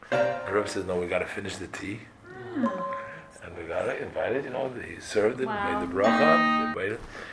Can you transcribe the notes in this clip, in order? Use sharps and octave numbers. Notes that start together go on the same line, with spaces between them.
C5 D5 F5 G5 A#5
C#5 C6
C4
A#3 D#4 G5